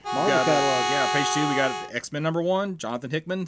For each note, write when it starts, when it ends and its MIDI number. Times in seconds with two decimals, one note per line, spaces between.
0.06 1.86 66
0.06 1.86 68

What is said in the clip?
we Marvel got, uh, catalog. yeah, page two. We got X Men number one, Jonathan Hickman.